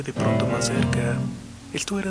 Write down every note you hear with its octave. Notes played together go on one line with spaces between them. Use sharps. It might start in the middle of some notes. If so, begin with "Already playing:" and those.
D2 A2 C3 G3 C4 F4
A#2
F2 C3 G3 A#3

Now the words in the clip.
y de pronto más cerca. Esto era